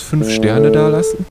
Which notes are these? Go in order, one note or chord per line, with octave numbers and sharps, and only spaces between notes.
A2
A4